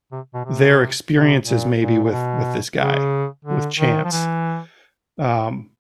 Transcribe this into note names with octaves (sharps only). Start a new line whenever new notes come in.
C3
B2
C3
C3
A#2
A#2
A#2
B2
C#3
D3
D#3
F3
E3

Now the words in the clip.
their experiences maybe with with this guy with chance um